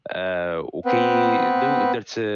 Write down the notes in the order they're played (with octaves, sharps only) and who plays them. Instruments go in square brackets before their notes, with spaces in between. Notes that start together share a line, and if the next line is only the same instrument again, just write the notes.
[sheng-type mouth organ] B3 C4 B4